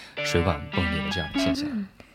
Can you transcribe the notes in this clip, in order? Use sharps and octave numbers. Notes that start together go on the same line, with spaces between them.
D3 D5
G3
G#5
C#4 E5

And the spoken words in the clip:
水管崩裂的这样的现象。